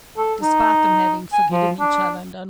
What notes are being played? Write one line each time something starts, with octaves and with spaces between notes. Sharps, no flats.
A4
D#4
G#5
F3
D4